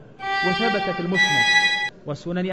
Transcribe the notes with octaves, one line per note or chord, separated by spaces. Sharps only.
G4
G#5 B6